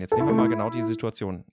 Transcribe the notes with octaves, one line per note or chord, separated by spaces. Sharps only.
A4
E4
A3
E4